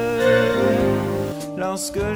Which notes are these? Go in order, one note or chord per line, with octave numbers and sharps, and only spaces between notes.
A#1 C5 C#5 F#6 A6 A#6
G#2 C3 F3 G3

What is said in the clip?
lorsque